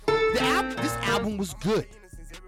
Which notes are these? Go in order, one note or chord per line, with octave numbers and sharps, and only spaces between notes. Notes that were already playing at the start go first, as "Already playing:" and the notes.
A4
C4
A#2
A#3